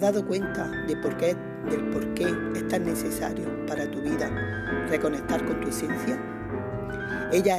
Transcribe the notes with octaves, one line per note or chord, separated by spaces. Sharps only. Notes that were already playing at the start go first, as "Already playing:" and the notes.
Already playing: C3 E3 G3 C4
C3 E3 G3 C4 G6
A6
C3 E3 G3 C4
A2 E3 A3 D4
A2 E3 A3 D4 G#6
A2 E3 A3 D4
A2 E3 A3 D4
A6
A2 F3 G#3 B3 A6
A#6
G#6
G6
A2 F3 G#3 B3 G#6
A2 F3 G#3 B3
A2 F3 G#3 B3 A#6
E2 B2 G3
F#6
G6
E2 B2 G3 G#6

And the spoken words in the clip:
dado cuenta de por qué, del por qué es tan necesario para tu vida reconectar con tu esencia? Ella